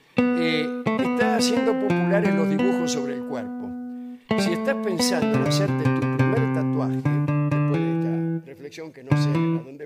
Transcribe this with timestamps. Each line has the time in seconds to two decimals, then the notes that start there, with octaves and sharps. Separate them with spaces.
0.18 B3
0.87 A3
0.99 C4
1.05 B3
1.21 A3
1.39 B3
1.57 C4
1.90 F3
2.25 G3
2.59 B3
4.31 A3
4.38 G3
4.46 A3
4.99 B3
5.22 A3
5.34 C3
5.46 D3
5.68 C3
5.85 C3
6.02 C3
6.19 C3
6.37 C3
7.05 D3
7.28 D3
7.51 D3
7.74 E3
9.11 D3
9.35 E3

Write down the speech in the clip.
Eh, está haciendo populares los dibujos sobre el cuerpo. Si estás pensando en hacerte tu primer tatuaje, después de esta reflexión que no sé a dónde